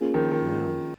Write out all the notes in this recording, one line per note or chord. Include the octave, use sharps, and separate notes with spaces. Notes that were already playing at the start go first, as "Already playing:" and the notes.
Already playing: A#3 C#4 F4 G#4
D#3 F3
D#3